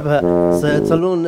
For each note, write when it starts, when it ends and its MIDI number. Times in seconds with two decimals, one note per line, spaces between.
0.21 0.56 41
0.66 0.95 32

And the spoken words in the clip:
بها تصلون